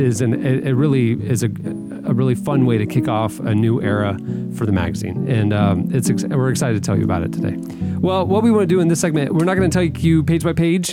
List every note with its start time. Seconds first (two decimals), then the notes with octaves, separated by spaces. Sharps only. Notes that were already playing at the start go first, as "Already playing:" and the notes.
Already playing: A2 F3 A#3 D4 F4
0.30 F3 G#3 B3 D4 F4
0.74 C3 F3 A3 D4
1.18 G#2 D#3 F#3
1.63 B2 G#3 C#4 E4
2.07 B2 G3 A#3
2.51 F3 A#3 D#4 F#4
2.95 F#3 A#3 D#4
3.39 C#3 F#3 A3 C4
3.83 C3 E3 A3 C#4 F#4
4.28 B2 F#3 A3 C#4
4.71 A2 E3 G3 A#3
5.16 C#3 F#3 A#3 D4 G4
5.60 F3 G#3 B3
6.05 F#3 A3 D4 G4
6.49 C3 F3 G#3
6.92 E3 A3 C#4 E4
7.37 F3 A3 C4 E4
7.81 F#2 D3 F#3 B3
8.25 G#2 F3 A#3
8.69 D3 F3 G#3 B3
9.13 G#3 C4 D#4
9.57 E2 B2 G3 B3 D4
10.01 E2 C#3 E3